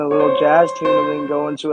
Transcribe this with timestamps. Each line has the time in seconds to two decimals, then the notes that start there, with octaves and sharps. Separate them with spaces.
0.11 C#5
0.20 C5
0.85 C5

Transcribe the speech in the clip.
a little jazz tune and then go into